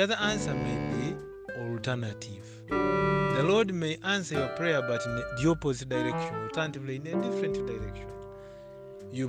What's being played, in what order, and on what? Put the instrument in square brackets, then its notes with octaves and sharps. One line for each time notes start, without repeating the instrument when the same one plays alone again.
[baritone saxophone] D2
[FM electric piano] D3 F#3 [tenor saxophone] G3
[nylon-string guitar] G4 E5 [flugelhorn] D5 [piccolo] F6
[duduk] D#4
E3
A4
C#4
[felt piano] G3 F4 G4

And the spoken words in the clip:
other answer may be alternative. The Lord may answer your prayer, but in the opposite direction, alternatively, in a different direction. You